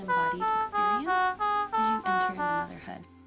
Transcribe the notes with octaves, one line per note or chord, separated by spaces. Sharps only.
B4
A4
G#4
F#4
G#4
A4
F#4
D4